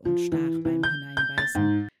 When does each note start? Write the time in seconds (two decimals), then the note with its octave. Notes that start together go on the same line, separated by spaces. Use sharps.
0.05 F3
0.32 E3
0.65 E3
0.83 G6
1.17 G6
1.38 A6
1.55 G#2